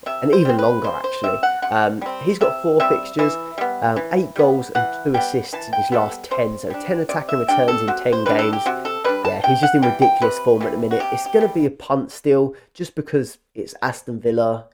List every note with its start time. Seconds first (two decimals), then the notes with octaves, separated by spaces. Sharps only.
0.06 C3 E5
0.33 C5
0.45 G3 C4
0.59 B4
0.84 C3 C5
1.04 C5
1.23 G3 C4 E5
1.43 F#5
1.62 C3 F#5
2.01 G3 C4
2.41 C3 E5
2.80 G3 C4 E5
3.19 E3 E5
3.58 G3 B3
3.96 E3
4.36 G3 B3
4.75 E3 F#5
5.14 G3 B3 G5
5.53 E3 A5
5.73 G5
5.92 G3 B3 A4
6.31 C3 C5
6.70 G3 D4
7.09 C3 D5
7.29 E5
7.48 G3 D4 G5
7.68 A4
7.88 C3 F#4
8.12 C5
8.26 G3 D4 B4
8.39 A4
8.53 G4
8.66 C3 F#4
8.85 A4
9.04 G3 D4 B4
9.25 A5
9.44 C3 G5
9.63 F#5
9.82 E3 G3 G5
10.02 G5
10.22 C3 B4
10.61 E3 G3
10.91 F#4
11.00 C3 G4
11.26 G4
11.39 E3 G3